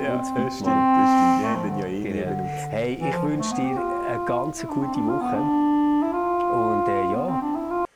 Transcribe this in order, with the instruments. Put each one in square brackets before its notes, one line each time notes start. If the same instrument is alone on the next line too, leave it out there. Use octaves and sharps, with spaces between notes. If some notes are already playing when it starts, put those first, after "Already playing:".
Already playing: [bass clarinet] C4
C4
A3
F3
D3
D3
E3
F3
A3
B3
G4
F4
E4
D4
C4
D4
F4
B3
D4
E4
F4
B3
C4
D4
E4
F4